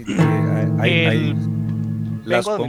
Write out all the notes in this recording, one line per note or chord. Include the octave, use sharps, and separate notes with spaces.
A2 D#3 E3